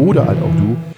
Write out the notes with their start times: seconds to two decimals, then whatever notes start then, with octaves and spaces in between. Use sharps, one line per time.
0.12 D3
0.17 A#2
0.23 F3
0.28 A2
0.34 E3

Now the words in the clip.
oder halt auch du,